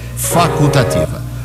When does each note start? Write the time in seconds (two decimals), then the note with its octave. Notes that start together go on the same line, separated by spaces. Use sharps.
0.24 C#5
0.31 D#2 C#3 F#3 A#4
0.47 F#4
0.62 G#4
0.73 C#5
0.83 D#5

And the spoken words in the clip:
facultativa.